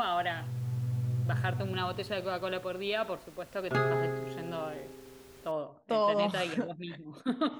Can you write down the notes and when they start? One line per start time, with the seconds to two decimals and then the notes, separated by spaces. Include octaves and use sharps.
0.13 G#2 B2
3.71 C3 G#4